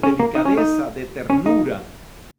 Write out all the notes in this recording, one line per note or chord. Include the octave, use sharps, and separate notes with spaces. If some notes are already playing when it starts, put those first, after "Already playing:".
C#4
A#3
D#4
C#4
D#4
C#4
D#4